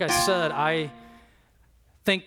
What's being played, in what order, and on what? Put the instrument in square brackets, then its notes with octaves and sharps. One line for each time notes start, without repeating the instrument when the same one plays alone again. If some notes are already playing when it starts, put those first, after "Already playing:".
[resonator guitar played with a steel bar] A#3 F4 G5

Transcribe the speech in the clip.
I said, I thank